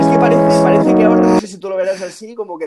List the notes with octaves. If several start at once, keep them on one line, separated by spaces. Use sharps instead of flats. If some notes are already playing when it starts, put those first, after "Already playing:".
Already playing: E3 G#3 C#4
F#3 A#3 D#4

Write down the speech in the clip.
Es que parece, parece que ahora, no sé si tú lo verás así, como que